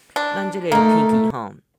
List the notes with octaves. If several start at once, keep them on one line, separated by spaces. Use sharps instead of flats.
D4
A3 A#3 D#4